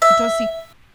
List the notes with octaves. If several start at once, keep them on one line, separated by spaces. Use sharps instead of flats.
E5